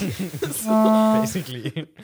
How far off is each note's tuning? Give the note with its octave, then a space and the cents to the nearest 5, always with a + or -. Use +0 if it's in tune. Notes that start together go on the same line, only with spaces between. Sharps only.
A3 -15